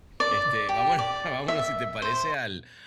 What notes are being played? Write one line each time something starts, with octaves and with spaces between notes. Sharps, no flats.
D5
G4
D5
E5
C5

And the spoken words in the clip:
este, vámonos, vámonos, si te parece, al,